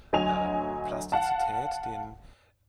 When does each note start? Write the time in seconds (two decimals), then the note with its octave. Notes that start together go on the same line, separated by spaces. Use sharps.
0.13 D2 F#3 D#5 G#5 F7
1.12 F5 F#5 A5